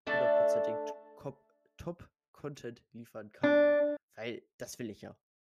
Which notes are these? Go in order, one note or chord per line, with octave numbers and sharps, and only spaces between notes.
A3 D4 A4 D5
D4